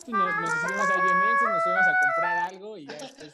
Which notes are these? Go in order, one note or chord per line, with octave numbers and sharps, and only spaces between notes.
G4
G#4
A4
A#4
C5
C#5
C#5
E5
F#5
F#5
E5
A5